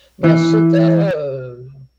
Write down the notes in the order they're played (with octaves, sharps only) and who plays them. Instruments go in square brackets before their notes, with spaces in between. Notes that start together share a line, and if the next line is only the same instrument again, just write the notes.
[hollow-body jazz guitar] E3